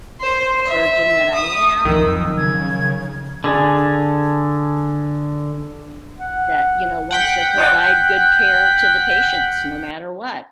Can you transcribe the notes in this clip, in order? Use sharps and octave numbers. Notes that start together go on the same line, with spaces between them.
C5
E5
D#6
F2 D#3 F3 F#3 E6
C#3 G#6
D3 G#4 A4
F#5
F#5 G5 B6